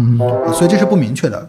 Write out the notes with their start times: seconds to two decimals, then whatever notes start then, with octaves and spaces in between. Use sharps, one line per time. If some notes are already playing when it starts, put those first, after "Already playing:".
0.19 B2
0.30 C3
0.41 E3
0.52 C3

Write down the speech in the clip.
呃，所以这是不明确的。